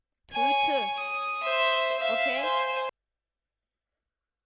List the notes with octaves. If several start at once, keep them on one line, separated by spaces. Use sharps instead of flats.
C#5 G#5
D#6
C5 E5
E5 F5
C5 G#5